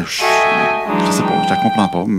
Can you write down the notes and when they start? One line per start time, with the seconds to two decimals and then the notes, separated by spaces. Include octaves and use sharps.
0.19 F#4 A4 D#5 E5 G5 G#5
0.84 E3 F#3 G#3 D4 D#4
1.25 G5